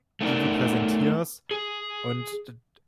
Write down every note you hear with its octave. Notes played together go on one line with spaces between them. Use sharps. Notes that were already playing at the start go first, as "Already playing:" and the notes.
A3 B3 D#4 A#4 D5
G#4